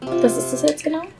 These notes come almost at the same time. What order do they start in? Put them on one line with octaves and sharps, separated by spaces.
C4 C3 F4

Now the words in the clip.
Was ist das jetzt genau?